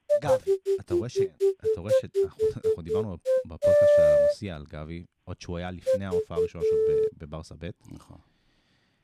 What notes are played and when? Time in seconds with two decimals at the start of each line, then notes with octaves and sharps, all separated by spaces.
0.10 D5
0.28 C5
0.47 G4
0.66 G4
0.91 F4
1.16 G4
1.41 G4
1.65 A4
1.90 C5
2.15 G4
2.40 A4
2.64 A4
2.89 A4
3.26 C5
3.63 D5
5.87 C5
6.12 A4
6.36 A4
6.61 A4